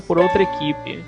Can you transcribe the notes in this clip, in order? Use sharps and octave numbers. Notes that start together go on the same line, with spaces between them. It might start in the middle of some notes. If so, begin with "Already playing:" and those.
C#5 A5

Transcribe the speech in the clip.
por outra equipe.